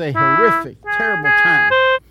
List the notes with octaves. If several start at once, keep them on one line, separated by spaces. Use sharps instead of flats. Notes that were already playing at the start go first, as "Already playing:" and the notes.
E4
G#4
G#4
C5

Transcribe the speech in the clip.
a horrific, terrible time.